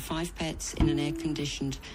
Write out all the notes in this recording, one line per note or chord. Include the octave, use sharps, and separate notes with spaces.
E4